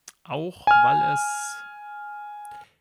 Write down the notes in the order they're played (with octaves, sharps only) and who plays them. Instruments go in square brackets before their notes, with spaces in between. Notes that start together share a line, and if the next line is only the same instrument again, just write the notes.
[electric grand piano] G#5 F6